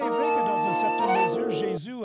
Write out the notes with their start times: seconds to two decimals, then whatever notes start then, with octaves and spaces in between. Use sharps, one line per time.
0.01 A#3 D#4 A#4 A#5
0.11 A#5
0.23 A5
0.33 A#3 D#4 A#4
0.66 F3 A#3 F4
0.99 F3 A#3 F4 A#5
1.08 F#5
1.15 A5
1.32 A2 A3 C#4 F#4